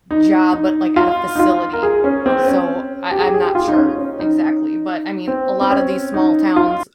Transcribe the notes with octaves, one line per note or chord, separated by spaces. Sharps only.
D#4
D#4
F4
D#4
F4
A#4
G#4
C#4
C4
C#4
G4
G#4
G4
G#4
G4
F4
D#4
C#4
C#4
D#4
C4
C4
C#4
D#4
F4